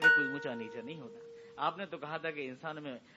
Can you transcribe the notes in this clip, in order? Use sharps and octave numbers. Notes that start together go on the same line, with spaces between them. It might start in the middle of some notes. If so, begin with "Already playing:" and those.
A#4 F#6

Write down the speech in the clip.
کہ کوئی اونچا نیچا نہیں ہوتا۔ آپ نے تو کہا تھا کہ انسان میں